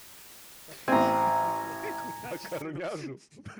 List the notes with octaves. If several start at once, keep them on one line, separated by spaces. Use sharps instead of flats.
A1 C4 G#5 A#5